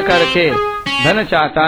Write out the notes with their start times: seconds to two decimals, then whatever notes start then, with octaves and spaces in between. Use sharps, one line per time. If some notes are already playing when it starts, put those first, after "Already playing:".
Already playing: G4
0.10 C4
0.49 G#4
0.86 C#4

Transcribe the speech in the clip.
करके धन चाहता